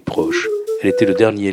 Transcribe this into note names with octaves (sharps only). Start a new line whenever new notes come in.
D#4
E4
F4
A4
G#4
A4
B4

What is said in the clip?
proche. Elle était le dernier